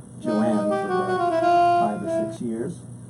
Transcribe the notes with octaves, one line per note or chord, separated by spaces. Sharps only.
D#4
D#4
G4
F#4
F#4
F4
E4
F4
E4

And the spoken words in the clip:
Joanne for about five or six years.